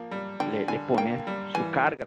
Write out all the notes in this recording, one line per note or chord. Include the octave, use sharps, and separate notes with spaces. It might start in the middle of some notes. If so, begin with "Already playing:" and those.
Already playing: F3 A#3
G3
D3 G5
D3 G#5
A#3 G5
G3
E3 G#5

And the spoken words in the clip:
le, pone su carga